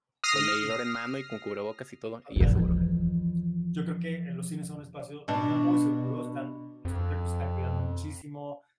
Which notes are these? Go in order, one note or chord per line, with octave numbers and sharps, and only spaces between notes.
D#6 F6 A#6 C7
F2 E3
B2 D4
F2